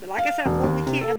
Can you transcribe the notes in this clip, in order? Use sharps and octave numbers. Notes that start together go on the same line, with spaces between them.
F5
E1
D#2
C3
A4